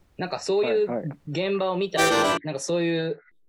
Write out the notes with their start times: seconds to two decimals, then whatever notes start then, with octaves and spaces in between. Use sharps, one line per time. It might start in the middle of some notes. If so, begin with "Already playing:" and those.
1.98 E3 G4 G5
2.11 A#2 D4
2.23 D4 E4